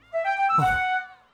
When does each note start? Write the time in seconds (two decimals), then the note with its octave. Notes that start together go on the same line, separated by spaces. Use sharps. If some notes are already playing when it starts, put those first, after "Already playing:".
0.13 E5
0.25 G5
0.37 G5
0.49 E6
0.61 F#5